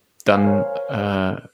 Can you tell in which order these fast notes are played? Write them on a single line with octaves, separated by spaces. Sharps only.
F5 G#5 C5 A#4 C#5